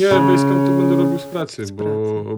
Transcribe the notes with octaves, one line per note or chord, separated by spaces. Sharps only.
C#3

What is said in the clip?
Nie, Basecamp to będę robił z pracy, z bo, pracy.